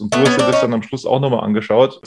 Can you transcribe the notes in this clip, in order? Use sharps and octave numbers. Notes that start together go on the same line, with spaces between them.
A3 B3
B3 C#4
C4 D4
C#4 D#4